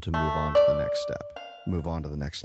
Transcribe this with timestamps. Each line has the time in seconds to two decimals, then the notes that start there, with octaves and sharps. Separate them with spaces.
0.14 A3
0.55 D5
1.36 F5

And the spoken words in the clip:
to move on to the next step move on to the next